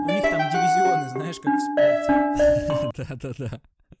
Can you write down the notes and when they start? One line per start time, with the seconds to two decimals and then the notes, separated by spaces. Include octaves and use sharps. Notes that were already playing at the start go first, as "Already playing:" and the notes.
Already playing: D4
0.08 D5
0.23 G4 E5
0.39 G5
0.54 G4 F#5
0.85 G4
1.16 G4
1.47 D4
1.77 D5 E5
2.09 D4
2.39 D5
2.70 C6